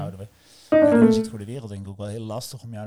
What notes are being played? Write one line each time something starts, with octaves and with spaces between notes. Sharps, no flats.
D#4
D4
A#3
A3